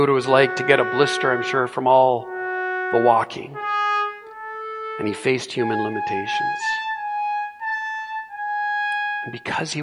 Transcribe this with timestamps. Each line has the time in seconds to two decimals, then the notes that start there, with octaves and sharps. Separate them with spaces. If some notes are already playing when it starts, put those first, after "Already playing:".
0.16 F#4
2.20 F#4
3.56 G#4
4.23 A4
5.59 G#5
5.93 G#5
6.27 G#5
6.61 A5
6.95 G#5
7.63 A5
8.31 G#5